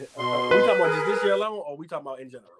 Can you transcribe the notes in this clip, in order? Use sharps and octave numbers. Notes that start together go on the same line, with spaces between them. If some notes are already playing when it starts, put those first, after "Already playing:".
B2 C6
B4
G#4 A#4